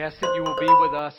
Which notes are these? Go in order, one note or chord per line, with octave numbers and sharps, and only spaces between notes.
C5 C6
C6
C5
B5